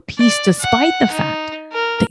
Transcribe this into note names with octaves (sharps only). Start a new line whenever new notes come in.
D5
F#5
D#4
A#4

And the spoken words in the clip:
peace despite the fact that